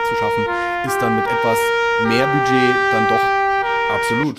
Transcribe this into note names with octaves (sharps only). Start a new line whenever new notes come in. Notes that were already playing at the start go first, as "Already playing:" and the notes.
Already playing: A#4
F4
G4
A#4
G4
A#4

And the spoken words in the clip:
zu schaffen, ist dann mit etwas mehr Budget dann doch Absolut.